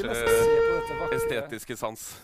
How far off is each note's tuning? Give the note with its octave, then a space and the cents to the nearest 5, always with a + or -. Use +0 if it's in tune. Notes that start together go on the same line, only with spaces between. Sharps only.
A#4 -25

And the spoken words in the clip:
Altså, estetiske sans.